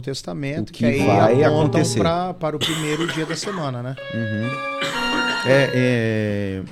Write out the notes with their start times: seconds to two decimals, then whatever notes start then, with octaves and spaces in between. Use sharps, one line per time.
0.98 A#2 G3 G#4 D#5 G5
3.98 C#5
4.43 C#4 D6
4.91 F#2 B3 A#5 F6
5.48 B4 C#5